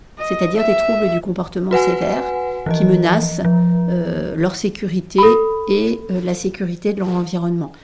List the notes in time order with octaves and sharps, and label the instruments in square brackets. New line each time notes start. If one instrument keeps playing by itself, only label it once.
[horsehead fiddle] D#5
E5
[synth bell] F#4 B4 F#5 G#5
E3 F3 D#5
F3
[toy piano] A4 B5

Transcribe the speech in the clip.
c'est-à-dire des troubles du comportement sévère qui menacent euh, leur sécurité et euh, la sécurité de leur environnement.